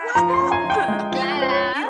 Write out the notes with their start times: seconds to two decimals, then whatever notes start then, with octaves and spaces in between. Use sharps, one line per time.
0.15 F3 A#5
0.34 C6
0.41 C#4
0.52 G#5
0.64 F3
0.70 G5
0.88 G#3
1.12 F3
1.36 C#4
1.42 C5
1.51 C#5